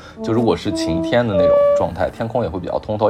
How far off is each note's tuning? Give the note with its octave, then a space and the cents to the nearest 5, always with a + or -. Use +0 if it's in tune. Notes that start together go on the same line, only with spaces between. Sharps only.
A3 +5
E4 -20
D5 -35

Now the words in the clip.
就如果是晴天的那种状态，天空也会比较通透。